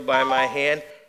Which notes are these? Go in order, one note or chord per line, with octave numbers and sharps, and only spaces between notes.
A#5
D6
G5
B5